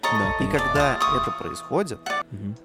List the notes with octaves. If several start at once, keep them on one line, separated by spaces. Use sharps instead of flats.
A4 C#5 D#5 A#5
D5
F4 F5 D#6
C#6 D#6
D5 F#5